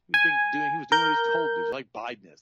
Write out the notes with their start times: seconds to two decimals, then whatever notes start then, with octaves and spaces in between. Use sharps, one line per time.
0.14 G#5
0.92 A#4 G6